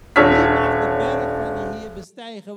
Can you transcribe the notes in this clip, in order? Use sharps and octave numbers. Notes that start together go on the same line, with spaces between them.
D#1 D4 C#5 E6 F6 B6